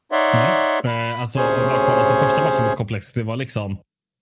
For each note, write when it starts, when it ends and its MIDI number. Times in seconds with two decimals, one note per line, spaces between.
0.12 0.79 63
0.12 0.79 73
0.12 0.79 74
0.12 0.79 76
0.12 0.79 78
0.12 0.79 84
0.87 1.24 83
1.36 2.73 38
1.36 2.73 48
1.36 2.73 61
1.36 2.73 68
1.36 2.73 72
1.36 2.73 73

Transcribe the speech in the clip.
Mm. Eh, alltså, om bara kolla, alltså, första matchen mot Complex, det var liksom...